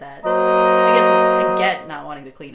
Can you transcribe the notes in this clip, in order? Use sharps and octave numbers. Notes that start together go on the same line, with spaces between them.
F#3 A#3 C5 D#5 A#5